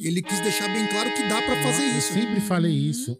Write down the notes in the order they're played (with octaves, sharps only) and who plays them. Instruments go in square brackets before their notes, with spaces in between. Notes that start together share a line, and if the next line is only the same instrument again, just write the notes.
[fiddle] D#4 G#4